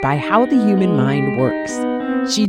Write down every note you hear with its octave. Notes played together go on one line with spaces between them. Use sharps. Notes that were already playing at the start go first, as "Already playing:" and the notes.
Already playing: G4
D#4
B3
G#3
G4
D#4
B3
C4